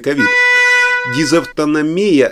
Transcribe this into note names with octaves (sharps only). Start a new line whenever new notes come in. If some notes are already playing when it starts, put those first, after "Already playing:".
B4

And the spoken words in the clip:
ковид. Дизавтономия–